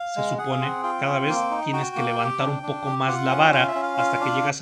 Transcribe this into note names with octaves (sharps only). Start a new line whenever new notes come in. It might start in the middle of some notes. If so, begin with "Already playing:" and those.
Already playing: F5
G#3
G#4 F#5
F5
C4 F#5
F4 G5
C4
A#3
D#4
F#4 G5
A#3
G4
D4
D4
G4
F4 F#5
C#4
F4 F5
E5
C#4
F5
F4
D4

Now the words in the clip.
se supone, cada vez tienes que levantar un poco más la vara hasta que llegas